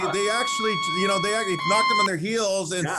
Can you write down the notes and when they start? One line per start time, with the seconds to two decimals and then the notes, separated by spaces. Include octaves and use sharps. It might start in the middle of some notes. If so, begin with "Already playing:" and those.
0.12 C#6
1.63 C6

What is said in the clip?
they they actually, you know, they actually knocked them on their heels and yeah.